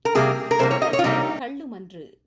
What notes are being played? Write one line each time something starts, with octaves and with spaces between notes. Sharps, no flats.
A#4
C3 G3 A#3 G#4
A#4
C3 G3 A#3 C5
C#5
D#5
C#5
F4
C3 G3 A#3 D#4